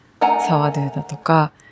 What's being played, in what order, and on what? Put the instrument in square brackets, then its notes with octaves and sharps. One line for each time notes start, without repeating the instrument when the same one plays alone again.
[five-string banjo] A3 A#4 F#5 G#5 A#5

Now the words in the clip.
サワドゥだとか、